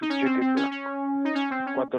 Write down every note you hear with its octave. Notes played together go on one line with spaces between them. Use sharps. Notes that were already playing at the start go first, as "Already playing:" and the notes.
D#4
C#4
C4
C4
C#4
C#4
D#4
C#4
C4
C#4